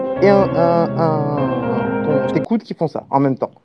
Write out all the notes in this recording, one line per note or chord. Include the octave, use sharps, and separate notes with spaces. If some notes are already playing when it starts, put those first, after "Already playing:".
Already playing: G3 C4 C5
C3 C#4 C#5
C5
E3 C#4 C#5
G#3
C3
E3
A#2 C4 C5
G#3 A#3 A#4
A#4
G#3 C4 C5
A#2 C4 C5
G#4